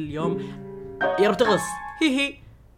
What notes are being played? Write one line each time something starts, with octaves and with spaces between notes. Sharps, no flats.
C#3 G3
C#5 D#5 F#5 A#5 G6
F5
G#5 A5 C6 C#6 G#6 A6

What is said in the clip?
اليوم يا رب تغص هي هي.